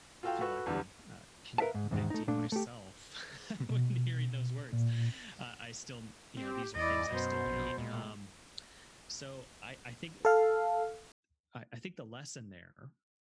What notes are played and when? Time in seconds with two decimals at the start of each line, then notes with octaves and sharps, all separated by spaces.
0.23 F4 F#4 A4 F5 G5
0.41 F#4 A4 B4 C#6
0.66 E2 D3 G3
1.58 A#4 B4 E5 F5 A5
1.74 G#2
1.91 E2 G#2 D#3
2.10 A3 D#4
2.28 A#2 A3 D4
2.52 A3 G4
3.70 B2
4.73 A#2
6.37 C4 G4
6.76 E2 E4 D5 D#5
7.12 F#2 B2 C5
7.46 A#1
7.78 A#2 G#3
10.25 A4 F5